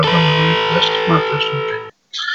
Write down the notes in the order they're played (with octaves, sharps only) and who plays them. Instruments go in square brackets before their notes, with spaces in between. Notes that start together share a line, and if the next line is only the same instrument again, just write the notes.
[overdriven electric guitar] A4 B4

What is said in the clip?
of Roman Reigns, but that's just my personal opinion.